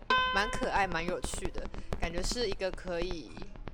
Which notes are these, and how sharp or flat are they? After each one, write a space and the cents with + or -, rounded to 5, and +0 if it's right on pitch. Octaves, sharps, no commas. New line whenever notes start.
C5 -45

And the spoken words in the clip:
蛮可爱、蛮有趣的，感觉是一个可以，